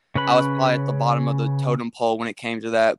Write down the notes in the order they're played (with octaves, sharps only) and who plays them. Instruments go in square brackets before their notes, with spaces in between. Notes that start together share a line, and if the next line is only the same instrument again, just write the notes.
[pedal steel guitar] C#3 C#4 B4 B5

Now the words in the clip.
I was probably at the bottom of the totem pole when it came to that,